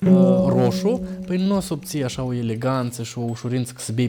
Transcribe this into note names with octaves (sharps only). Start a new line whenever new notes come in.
F#3 G3